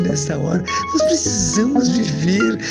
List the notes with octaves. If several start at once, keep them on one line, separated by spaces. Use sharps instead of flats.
D3
F#3
C#6
C#6
D#5
G#2
A1
C#6
B3
F6